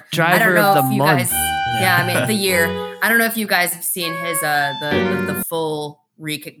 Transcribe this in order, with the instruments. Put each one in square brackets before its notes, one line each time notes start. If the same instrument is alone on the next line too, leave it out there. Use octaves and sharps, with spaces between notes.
[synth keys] D#3
G5
[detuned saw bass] D#2 [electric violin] G5 F#6
[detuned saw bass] A#2
[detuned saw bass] F#2 [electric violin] G#4 B4
[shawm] C#5
A5
[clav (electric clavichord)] G2 F#3 A#3 [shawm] G4
[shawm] F4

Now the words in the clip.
I Driver don't know of the if you month. guys. Yeah. Yeah. I mean the year. I don't know if you guys have seen his uh the the, the full re-